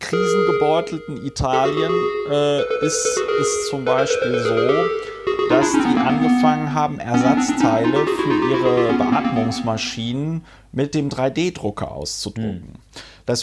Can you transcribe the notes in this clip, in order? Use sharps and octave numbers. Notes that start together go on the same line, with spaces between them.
G#4 A#4
G4 A4
F#4 G#4
F#4 G#4
F#4 G#4
A4 B4
A4 B4
A4 B4
A4 B4
F#4 G#4
G#4 A#4
A4 B4
A#4 C5
A4 B4
A#4 C5
A4 B4
G#4 A#4
G#4 A#4
G4 A4
F#4 G#4
F#4 G#4
D#4 F4
D4 E4
C#4 D#4
C4
B3
A#3 C4
B3
B3
B3 C#4
C4
B3 C#4
C4 D4
C4 D4
C#4 D#4
D#4 F4
F4 G4
F#4 G#4
E4 F#4
D#4 F4
F4 G4
E4 F#4
F#4 G#4
F4 G4
B3 C#4
B3
A#3 C4
A#3 C4
B3